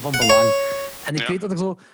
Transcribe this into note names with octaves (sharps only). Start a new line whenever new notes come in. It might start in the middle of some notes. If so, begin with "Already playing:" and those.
F#5
F5
C#5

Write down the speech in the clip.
van belang. En ik weet dat er zo...